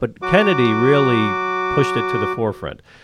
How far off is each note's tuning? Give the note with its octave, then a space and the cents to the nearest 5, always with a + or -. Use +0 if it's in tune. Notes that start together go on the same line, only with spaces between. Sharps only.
F#3 +0 F#4 +0 D6 +0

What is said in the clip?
but Kennedy really pushed it to the forefront.